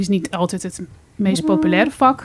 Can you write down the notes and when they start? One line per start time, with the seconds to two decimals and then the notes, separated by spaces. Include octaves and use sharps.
1.26 G3
1.31 C4
1.37 E3
1.42 D#4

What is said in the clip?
is niet altijd het meest populaire vak